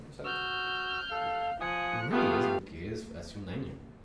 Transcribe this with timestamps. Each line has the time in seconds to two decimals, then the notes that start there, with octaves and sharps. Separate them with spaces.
0.25 F#4 E6 F6 G6
1.11 A4 F5
1.61 F3 G#5 D#6 F#6 C#7
2.11 A3 B3 F4 G4 G#4 F5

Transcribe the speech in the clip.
Exacto. Nadie es lo que es hace un año.